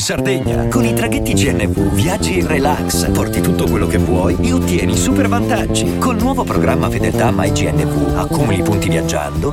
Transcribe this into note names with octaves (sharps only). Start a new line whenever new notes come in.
C3
A#2
A#2
A2
G2
F2
F2
G2
G2
F2
E2
F2
F2
F2
F2
F2
G2
A2
F2
E2
E2
F2
E2
F2
F2
F2
G2
A2
A2
F2
E2
A#2
A2
A#2
G2
D3
D3
D3
E3
D3
E3
E3
E3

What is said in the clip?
Sardegna. Con i traghetti GNV viaggi in relax, porti tutto quello che vuoi e ottieni super vantaggi. Col nuovo programma Fedeltà MyGNV accumuli punti viaggiando,